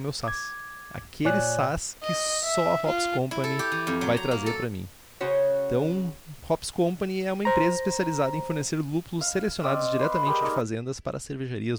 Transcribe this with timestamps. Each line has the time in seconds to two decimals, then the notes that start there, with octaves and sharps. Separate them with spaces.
0.24 D6 G#6
1.25 A#2 C#5 D5 G#5 F#6
2.03 D#5
2.44 E5
2.87 F4
3.31 E4
3.44 A4
3.59 G4
3.72 E3
3.87 F2
4.01 F#3
4.17 A#5
4.31 A#3
4.46 A4
5.20 C#3 C#4 F#4 C5 C#5
7.45 C5 A#5
9.21 F5
9.63 C4 D5 D#5
9.99 B4 C6
10.26 G#3 G4 A#4
10.41 A#3 D#4 D5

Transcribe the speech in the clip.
meu SAS. Aquele SAS que só a Hops Company vai trazer para mim. Então, Hops Company é uma empresa especializada em fornecer lúpulos selecionados diretamente de fazendas para cervejarias